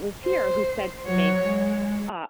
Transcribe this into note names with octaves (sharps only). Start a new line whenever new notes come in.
C5
F#3 C#5
G#3